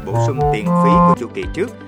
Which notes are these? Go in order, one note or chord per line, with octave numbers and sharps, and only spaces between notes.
A#2
D3
F3